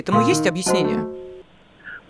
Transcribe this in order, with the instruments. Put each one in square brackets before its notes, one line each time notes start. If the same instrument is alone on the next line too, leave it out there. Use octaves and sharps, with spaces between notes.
[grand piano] A#2 [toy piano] A#4 F5 C6
[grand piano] D#3
[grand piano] F#3 [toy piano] F#4 C5 D#5 A5
[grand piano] A3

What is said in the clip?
Этому есть объяснение?